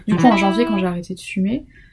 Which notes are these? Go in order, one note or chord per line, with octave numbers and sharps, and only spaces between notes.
F3
E3
D#4
E4